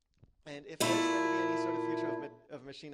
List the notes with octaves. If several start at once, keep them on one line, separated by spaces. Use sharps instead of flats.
A#2 A3 E4